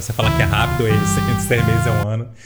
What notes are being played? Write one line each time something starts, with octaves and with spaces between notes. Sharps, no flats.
E1 D2 C#3 E3 E4
F4
G1 G2 E3 G3 G4
E1 E2 C#3 E3 F4